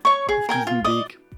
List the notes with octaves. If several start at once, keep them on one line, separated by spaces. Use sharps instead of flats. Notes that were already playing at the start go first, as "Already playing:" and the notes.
C#5 C#6
G#4
A#4 G5 G#5
F4
D5 D#5